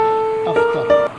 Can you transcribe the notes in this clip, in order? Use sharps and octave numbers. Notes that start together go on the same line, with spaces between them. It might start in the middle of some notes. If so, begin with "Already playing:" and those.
Already playing: A4
A#4
D5